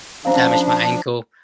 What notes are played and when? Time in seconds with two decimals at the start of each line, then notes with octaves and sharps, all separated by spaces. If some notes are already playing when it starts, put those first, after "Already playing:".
0.25 F3 C#4 D4 C5 F5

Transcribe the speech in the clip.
damaged my ankle